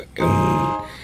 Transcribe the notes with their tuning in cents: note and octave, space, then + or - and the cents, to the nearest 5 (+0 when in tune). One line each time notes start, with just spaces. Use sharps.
D#4 +0 G#4 +5 C5 +25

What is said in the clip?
é um,